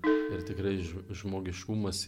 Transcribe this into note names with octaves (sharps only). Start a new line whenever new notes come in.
D#4 A4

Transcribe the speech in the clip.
ir tikrai žmogiškumas